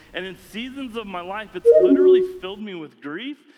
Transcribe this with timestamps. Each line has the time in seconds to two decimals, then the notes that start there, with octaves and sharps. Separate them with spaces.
1.65 A#4
1.73 D#5
1.81 F#4
1.89 C#4
1.97 F#4